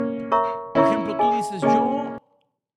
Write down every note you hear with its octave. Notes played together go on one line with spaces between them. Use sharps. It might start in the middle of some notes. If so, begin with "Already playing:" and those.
Already playing: A#3 C#4
A#4 C#5 E5 A#5 C#6
C#4 E4 A#4 C#5 E5 A#5 C#6
G#4 D#5 G#5
A#3 C#4 G#4 D#5 G#5